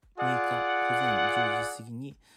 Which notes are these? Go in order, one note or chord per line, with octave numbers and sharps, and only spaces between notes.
F4 G#4 D5 F#5